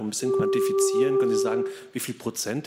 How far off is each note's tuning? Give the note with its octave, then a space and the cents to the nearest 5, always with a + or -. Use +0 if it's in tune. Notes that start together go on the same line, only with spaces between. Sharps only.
G4 -10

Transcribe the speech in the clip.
noch ein bisschen quantifizieren? Können Sie sagen, wie viel Prozent